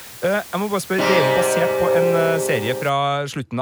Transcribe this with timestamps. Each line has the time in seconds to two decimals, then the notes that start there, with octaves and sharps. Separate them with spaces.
0.98 G#2 C3 G3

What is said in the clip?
Eh, Jeg må bare spørre, Det er jo basert på en eh, serie fra slutten